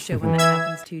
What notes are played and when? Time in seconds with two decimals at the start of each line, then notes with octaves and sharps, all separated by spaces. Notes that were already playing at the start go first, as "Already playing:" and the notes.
0.21 E3
0.38 E5 E6 G#6